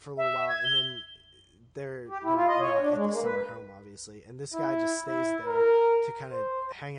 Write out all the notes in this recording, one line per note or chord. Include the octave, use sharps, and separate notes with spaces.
E5
G#6
G7
G4
E4
F4
D#5
C#5
D4
G#3
A#3
B4
E4
E4
A#4
C5